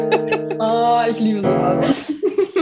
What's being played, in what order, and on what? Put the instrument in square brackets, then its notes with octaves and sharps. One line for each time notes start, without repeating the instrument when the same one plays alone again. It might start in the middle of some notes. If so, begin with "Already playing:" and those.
Already playing: [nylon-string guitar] D#3 A3 D#4
D#2 C#3 E3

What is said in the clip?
oh, ich liebe sowas.